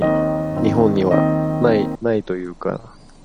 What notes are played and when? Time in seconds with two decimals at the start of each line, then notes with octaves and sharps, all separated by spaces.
0.02 D#2 D#3 C4 D#5
0.56 D#2 D#3 C4
1.11 D#2 D#3 C4 D#5
1.65 D#2 D#3 C4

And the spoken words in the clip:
うん日本にはない、ないというか。